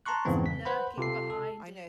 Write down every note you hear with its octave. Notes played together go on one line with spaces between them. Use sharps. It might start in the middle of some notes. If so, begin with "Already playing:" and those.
A5 A#5 C6 C#6 F#6
F2 G#2 C#3 E3 B3 C4
B6
B4 C5 F#5 B5
C3 F4 A4 C7
A4